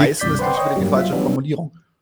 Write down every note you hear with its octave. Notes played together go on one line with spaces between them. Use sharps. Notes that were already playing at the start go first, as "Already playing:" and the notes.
C#2 G2 C3 D5 G6 B6
B4 C5 D5 F#5 G5 C6
C#5 D#5 G5 C#6
E2 G2 F#3 G3 A#3
F#3 F4 E5
E3 F#3 G3 B3 C#4 D4